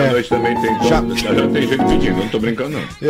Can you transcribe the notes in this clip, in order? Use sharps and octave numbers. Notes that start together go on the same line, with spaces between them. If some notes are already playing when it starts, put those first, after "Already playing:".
A#2 F#3 A#3 G#5
G#5
A5
A5
A#2 F#3 A#3 G#5
A2 F#3 A#3 C#4
A2 F#3 A#3 C#4 F#5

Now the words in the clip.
meia-noite também tem. então, Já- Já... tem gente pedindo, eu não tô brincando não.